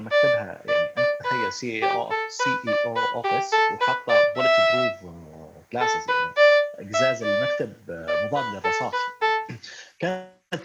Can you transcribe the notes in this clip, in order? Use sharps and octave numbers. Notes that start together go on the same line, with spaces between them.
D5
D5
D5
B4
G4
A4
B4
D5
B4
G4
A4
B4
D5
E5
A4
B4
D5
E5
D5
D5
B4
A4
B4
A4